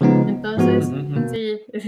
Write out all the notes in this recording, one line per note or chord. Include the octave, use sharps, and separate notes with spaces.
C#3 F3 G#3 B3 D#4
G#2 F3 G#3 B3 F#4
B2 A#3